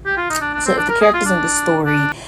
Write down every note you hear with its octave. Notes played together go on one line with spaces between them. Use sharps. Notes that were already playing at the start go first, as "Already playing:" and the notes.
G4
F4
D#4
D4
D4
C4
D4
A#4
G#4
F4
D4
D4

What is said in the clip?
So if the characters in the story